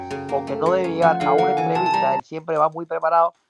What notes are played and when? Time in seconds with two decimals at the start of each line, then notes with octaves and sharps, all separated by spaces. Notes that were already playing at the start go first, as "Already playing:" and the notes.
Already playing: F#2 F#3 G5
0.11 C#3
0.29 A#3
0.47 A3
0.66 F#3
0.84 C#4
1.02 F3 F#5
1.20 D3 F5
1.38 A#3 F#5
1.57 E3 G#5
1.75 C3 A5
1.86 A5
1.94 G3 A#5